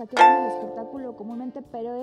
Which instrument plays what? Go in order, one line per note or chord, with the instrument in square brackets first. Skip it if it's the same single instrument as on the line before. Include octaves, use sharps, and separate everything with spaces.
[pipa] D3 F3 A5